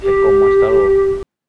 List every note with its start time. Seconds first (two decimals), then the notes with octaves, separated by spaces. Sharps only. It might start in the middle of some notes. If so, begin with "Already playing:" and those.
0.02 G4